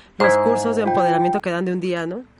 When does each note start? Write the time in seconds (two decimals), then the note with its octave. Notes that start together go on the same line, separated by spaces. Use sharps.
0.20 G#2 E4 C5
0.86 F4 G5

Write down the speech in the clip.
los cursos de empoderamiento que dan de un día, ¿no?